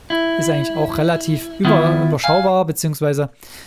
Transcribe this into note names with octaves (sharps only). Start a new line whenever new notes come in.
E4
D#3 B3 E4 F4
F5 G#5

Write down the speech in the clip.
ist eigentlich auch relativ über, überschaubar, beziehungsweise